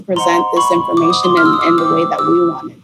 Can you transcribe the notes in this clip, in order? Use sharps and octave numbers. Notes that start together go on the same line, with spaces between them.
C5 D#5 F#5 A#5 C6
B5 C#6
C5 D#5 F#5 D6
D#6
C6 D6
F6
E6
D#6
D6 E6
C5 E5 G5 D6 E6
D6 E6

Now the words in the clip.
present this information in, in the way that we wanted